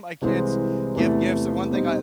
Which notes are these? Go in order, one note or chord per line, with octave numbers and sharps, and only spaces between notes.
C2 C3 E3 G#3 C4
E2 C3 E3 A3
B2 G3 C4 D#4